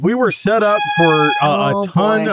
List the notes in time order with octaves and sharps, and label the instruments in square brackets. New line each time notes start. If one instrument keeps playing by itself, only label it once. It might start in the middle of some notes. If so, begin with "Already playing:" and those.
[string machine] G#5